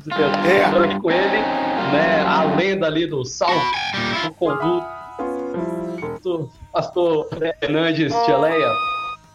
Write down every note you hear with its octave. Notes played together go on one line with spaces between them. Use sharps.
G2 F4
C4 C#4 D#4
F#2 G3 A#3 F4
F#4 B5
G5 G#5
A#2 G3
E4 F4
G#4 C6 D6 D#6 F6
E5 F#5 G#5 B5 D#6
B3 C#4 F4
F3 G3 E4
E1 C#7
A#3
D#6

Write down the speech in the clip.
dizer. É. aqui com ele, né, a lenda ali do salvo conduto, pastor Fernandes Geleia.